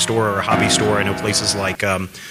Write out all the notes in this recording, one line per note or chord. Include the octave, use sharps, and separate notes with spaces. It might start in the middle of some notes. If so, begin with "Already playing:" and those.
Already playing: G#2 F3
E2 C3 D#3 F#3 F5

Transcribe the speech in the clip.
store or a hobby store. I know places like um,